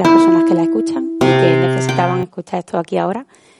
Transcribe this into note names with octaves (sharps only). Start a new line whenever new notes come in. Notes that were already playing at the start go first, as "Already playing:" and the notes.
E4
C3
G5